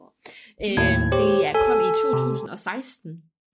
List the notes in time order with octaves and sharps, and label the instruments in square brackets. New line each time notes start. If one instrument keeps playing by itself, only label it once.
[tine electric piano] D#2 A2 G#6
G4 C5 C#5
[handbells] A4 [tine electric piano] G#5
[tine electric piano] C3